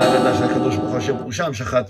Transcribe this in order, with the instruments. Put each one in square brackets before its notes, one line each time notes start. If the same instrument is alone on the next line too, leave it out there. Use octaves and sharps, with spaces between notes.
[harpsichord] D#2 G#2 B2 E3 C4 D4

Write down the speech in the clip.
האגדה של הקדוש ברוך הוא אשר פרושה המשכת